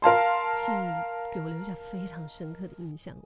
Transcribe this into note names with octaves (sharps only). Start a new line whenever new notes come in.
A#4 F5 A5 C6